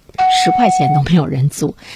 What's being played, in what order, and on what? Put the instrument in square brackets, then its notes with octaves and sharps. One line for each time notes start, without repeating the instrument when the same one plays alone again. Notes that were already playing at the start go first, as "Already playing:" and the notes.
[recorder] F#5